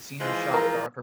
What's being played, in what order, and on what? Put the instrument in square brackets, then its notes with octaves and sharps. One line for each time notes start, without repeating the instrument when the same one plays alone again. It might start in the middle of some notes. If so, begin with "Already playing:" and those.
[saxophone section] E3 F3 G#3
[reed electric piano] A#4